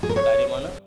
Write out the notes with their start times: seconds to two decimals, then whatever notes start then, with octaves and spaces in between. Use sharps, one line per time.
0.03 G#4
0.09 A#4
0.16 C#5